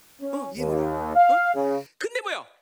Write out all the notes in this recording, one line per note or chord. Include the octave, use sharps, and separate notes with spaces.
C#4
D#2
F5
C#3